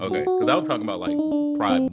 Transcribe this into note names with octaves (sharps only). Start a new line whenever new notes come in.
F#4
F#4
D#4
D4
D#4
D4
C4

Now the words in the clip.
Okay, because I was talking about like Pride